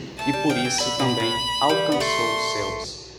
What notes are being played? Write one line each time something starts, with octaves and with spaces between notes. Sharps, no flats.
A3 A5
G3
F3 G5
E3
D3 B5
B2
A2
G3
B3
A3 C6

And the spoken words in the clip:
e por isso também alcançou os céus,